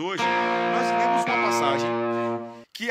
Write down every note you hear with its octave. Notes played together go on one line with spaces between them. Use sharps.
F3 A#3
A#2